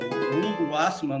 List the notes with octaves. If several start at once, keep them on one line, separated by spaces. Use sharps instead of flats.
B4
G#4
C5
A4
D5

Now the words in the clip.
o Hugo Assman,